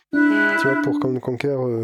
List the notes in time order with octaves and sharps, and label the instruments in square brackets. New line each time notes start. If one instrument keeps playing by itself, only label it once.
[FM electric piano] D4 [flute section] E4 F#6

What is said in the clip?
Mmh. Tu vois pour Command Conquer